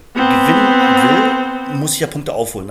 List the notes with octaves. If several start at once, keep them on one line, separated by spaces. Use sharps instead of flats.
B3 C4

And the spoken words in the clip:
gewinnen will, muss ich ja Punkte aufholen.